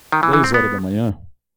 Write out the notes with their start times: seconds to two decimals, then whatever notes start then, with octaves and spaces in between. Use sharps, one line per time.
0.12 D#3
0.23 E3
0.33 E3
0.44 C4
0.54 B3